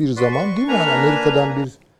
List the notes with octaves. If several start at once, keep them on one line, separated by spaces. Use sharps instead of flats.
F#4 B4 D5 C6
C#6
A#3 D4 B4 G#5 A#5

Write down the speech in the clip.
bir zaman değil mi? Yani Amerika'dan bir